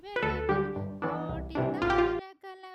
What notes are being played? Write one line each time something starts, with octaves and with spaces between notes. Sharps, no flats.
B4
D2 A4
D3 G3 G4
G2
E3 B3 D4
C2
C3 E3 G3 D4
A1 F4
G4
F4